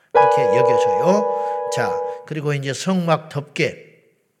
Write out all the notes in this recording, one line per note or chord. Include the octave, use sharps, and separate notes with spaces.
A#4 B4 D5 G#5 B5